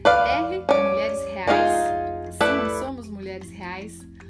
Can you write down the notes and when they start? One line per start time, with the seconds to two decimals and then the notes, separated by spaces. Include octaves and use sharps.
0.05 B4 D5 F5
0.69 C#4 D5
1.47 G#3 D4 D#4 F4 G#4
2.41 A3 E4 A4 B4 D5